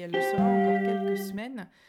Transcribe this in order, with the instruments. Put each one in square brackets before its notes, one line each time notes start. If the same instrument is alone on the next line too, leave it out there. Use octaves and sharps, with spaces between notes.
[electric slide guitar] G4 [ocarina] C5
[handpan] G3 [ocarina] F5